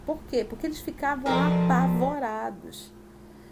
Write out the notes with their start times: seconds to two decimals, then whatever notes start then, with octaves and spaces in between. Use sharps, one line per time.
1.26 B2 F3 C4 D4 A4 A#4